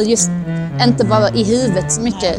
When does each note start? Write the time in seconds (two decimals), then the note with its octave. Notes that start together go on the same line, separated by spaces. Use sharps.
0.16 F3
0.46 E3
0.74 C#3
1.03 A#2
1.32 A#2
1.61 D3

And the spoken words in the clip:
just inte bara i huvudet så mycket